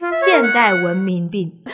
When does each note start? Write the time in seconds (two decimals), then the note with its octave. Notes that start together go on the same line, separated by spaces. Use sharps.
0.01 F4
0.12 E5
0.22 C#5
0.32 A#4
0.43 F#5